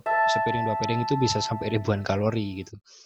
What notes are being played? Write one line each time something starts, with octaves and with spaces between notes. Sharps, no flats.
E5 A5